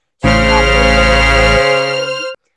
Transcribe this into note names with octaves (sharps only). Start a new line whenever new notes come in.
A1 C#3 C5 F6